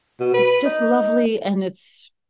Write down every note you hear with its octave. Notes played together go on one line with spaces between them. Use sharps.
B2
B4
D#4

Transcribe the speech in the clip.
it's just lovely and it's